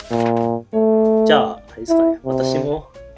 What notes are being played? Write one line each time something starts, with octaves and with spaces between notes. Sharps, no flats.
A#2
A3
E4
C3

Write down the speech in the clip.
じゃあ、あれですかね、私も